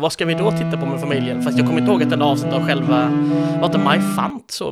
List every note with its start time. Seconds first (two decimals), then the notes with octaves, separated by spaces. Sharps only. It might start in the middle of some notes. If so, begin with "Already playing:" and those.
0.22 E3
1.10 B2
1.53 B2
1.96 D3
2.40 E3
2.83 D3
3.27 E3
3.71 G3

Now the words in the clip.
Vad ska vi då titta på med familjen? Fast jag kommer inte ihåg ett enda avsnitt av själva, var inte Maj Fant så?